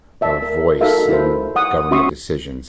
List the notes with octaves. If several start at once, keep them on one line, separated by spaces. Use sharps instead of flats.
D5 E5 A5
A#4
D#4 F#4 A4 A#4 E5 F5
E4 C5
E5 F#5 D#6
C#4 F#4 E5 C6 C#6 D#6